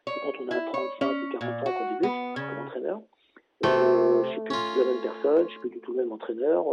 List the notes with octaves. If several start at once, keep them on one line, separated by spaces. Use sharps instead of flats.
C#5
E4
C#5
C#4
A#2
F#4
B3
C#3
C3 A3
C#4 F4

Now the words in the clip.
quand on a 35 ou 40 ans qu'on débute comme entraîneur. Euh, je suis plus du tout la même personne, je suis plus du tout le même entraîneur.